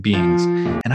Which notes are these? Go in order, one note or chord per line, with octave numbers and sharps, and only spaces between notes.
F3
D#1